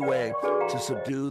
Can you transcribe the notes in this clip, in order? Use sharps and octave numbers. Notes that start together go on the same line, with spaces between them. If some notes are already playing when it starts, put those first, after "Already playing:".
A#4 B4 D5 F5 G5 B5
D5 C6 C#6
D4 F#4 G#4 A4 B4 D5
F5 G5 A#5 C6
C5 D#5